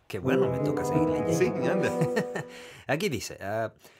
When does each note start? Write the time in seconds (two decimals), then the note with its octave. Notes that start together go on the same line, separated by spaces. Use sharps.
0.24 C3 E3
0.42 G#3
0.58 G#2 D3
0.76 B3
0.93 D#3 E3
1.10 G#3
1.27 G#2 E3
1.44 B3
1.61 F3 G3
1.79 B3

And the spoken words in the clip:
Qué bueno, me toca seguir leyendo. Sí, anda. Aquí dice, ah,